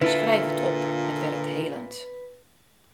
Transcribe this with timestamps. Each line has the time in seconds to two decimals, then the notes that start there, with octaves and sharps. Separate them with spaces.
0.01 A#2 D3 E4 F4 A4 B4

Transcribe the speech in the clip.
Schrijf het op. Het werkt helend.